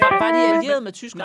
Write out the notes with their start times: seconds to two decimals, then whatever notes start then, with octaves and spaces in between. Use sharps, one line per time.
0.02 C5
0.11 G4
0.20 E4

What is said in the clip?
Var, var de allierede men, med tyskerne?